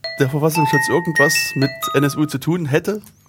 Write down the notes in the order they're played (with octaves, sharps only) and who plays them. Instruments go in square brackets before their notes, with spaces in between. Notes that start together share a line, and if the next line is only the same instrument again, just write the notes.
[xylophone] E5
A5
A#6
A#6
E7
E5
D#6